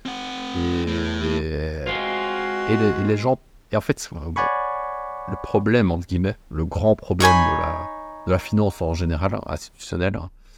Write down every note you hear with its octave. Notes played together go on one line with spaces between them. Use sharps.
C4 F#5
A2
G#3 C4 F4 F#4
C#5 D5 F#5 G#5 B5 C#6
D#4 C#5 G#5 B5